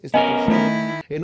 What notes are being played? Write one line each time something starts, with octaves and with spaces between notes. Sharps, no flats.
B3 C#4 A#4 D#5 G#5
D#3 A3 E4